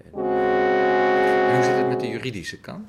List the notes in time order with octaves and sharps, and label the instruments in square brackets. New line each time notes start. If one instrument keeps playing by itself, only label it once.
[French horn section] C#3 G#3 C4 F#4